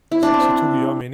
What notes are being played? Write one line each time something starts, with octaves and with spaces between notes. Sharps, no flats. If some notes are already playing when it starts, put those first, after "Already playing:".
E4
D4
C4